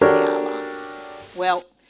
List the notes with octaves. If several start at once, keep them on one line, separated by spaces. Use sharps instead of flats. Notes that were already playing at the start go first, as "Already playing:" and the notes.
D4 F#4 G4 A4 A#4 C#5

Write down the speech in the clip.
they are lying. Well,